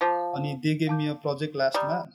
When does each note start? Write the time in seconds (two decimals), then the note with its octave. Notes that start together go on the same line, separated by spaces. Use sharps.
0.01 F3 F5 A5 D6 G6
0.87 F5 A5 D6 G6
1.74 G3 D5 G5 A#5 D#6 G6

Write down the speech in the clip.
अनि they gave me a project लास्टमा